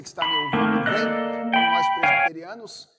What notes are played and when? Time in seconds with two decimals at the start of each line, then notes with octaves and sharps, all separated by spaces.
0.22 B5
0.53 D#3 A3 A#3 C4
0.86 A#3 A4 D5 D#5 F#6
1.53 G5 B5
2.03 C#5 F5 G5 G#5